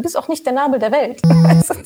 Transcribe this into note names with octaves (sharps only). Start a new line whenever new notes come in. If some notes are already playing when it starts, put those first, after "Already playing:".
E3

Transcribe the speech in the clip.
bist auch nicht der Nabel der Welt. also,